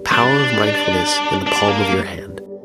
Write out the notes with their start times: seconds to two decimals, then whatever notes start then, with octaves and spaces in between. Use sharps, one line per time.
0.12 D4
1.47 D4
1.68 A#3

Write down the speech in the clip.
power of mindfulness in the palm of your hand,